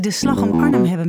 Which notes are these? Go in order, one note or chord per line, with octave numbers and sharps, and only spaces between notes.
G1
G2
E2
B2